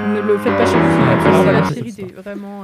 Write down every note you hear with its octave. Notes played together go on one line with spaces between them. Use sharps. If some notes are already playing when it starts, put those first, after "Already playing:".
Already playing: G#2 G#3
G2 G3
F#2 F#3
E2 E3
F#2 F#3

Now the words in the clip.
Ne le faites pas chez vous, n'a pas la pire idée, vraiment.